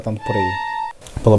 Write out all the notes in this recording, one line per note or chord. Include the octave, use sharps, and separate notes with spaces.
A5 A#5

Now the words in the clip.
tanto por aí pela